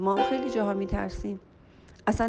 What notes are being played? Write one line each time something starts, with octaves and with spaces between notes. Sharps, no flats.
F4 G4 B4 C5